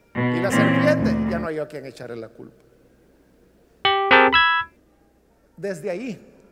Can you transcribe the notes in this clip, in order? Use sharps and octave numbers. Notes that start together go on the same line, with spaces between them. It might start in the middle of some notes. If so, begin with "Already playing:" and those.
B2
A#2 E3 C4 C#4
D2
G4
C4 G4 G#4 A#4 G5 A5
B5 E6 G#6